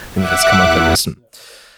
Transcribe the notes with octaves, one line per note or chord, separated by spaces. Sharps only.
E5 F#5 D6 F#6
E2